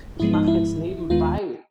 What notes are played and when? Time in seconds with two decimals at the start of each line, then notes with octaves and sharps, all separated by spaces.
0.20 G#2 F3 G#3 B3 E4
0.33 D#4
0.47 E4
1.10 D#2 D#3 G#3 B3 F4